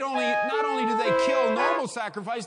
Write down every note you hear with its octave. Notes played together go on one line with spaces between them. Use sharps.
D#5 G#5
A4
E4 C5
F4 G#4 B4 C#5 G#5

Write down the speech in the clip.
only, not only do they kill normal sacrifice,